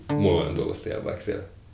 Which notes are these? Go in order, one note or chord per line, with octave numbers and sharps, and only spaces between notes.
D3